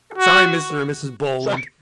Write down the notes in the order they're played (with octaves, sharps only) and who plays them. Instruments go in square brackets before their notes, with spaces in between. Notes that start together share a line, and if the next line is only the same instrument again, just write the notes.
[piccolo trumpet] F#4